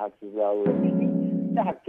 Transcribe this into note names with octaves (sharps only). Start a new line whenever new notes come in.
F3 F#3 G#3 B3 C#4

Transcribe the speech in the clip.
haksızlığa uğramış değil. Ne hak